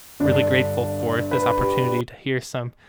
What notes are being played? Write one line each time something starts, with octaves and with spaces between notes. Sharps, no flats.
G1 G2 D3 D4
B4
G4